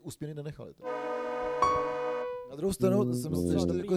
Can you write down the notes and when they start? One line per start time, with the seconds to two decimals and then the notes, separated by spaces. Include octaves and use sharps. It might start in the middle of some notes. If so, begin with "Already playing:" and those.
0.84 D3 B3 D#4 B4
1.62 C#6
2.80 B2
3.29 F2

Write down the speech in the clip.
usměrnit nenechali. Teda. Na druhou stranu jsem si ještě jako